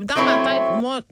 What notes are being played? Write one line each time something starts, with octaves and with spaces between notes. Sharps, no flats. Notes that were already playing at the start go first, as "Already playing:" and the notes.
F#3 A3 C4 E4 C#5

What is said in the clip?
Dans ma tête, moi,